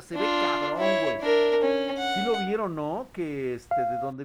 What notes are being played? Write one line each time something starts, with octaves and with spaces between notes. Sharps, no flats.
D4 F4
E4 C#5
D4 A#4
C#4
F#5
F5